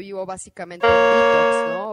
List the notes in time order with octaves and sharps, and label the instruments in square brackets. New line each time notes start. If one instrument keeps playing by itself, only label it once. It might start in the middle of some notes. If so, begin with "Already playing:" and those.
[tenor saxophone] A#3 [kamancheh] C#5